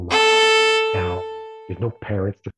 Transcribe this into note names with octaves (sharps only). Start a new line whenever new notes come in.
A4